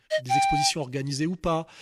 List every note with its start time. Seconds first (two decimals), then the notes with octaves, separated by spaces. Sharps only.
0.11 D#5
0.29 G5